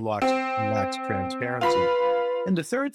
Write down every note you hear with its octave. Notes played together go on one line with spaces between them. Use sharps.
C4
F4 B4 B5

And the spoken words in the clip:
lacks, lacks transparency. And the third